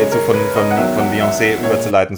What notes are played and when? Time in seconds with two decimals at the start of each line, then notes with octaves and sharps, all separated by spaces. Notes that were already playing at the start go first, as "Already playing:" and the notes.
Already playing: F#2 C#3 G#3 C#5
0.12 A#4
0.34 B4
0.56 D#5
0.71 F#5
0.77 E2 D#3 F#3 E5
0.99 F#5
1.20 E5
1.63 A#2 G#3 C#5